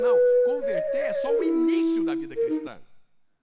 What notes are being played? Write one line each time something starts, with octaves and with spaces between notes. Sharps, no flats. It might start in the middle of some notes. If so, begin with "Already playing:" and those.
Already playing: B4
C#5
D#5
C#5
D#5
C#5
A#4
E4
A#4
D#4